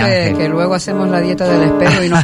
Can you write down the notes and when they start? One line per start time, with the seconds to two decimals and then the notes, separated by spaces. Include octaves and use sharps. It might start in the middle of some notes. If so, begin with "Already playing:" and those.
0.26 D3 G#3 D4
0.85 D3 G#3 D4
1.46 D3 G#3 D4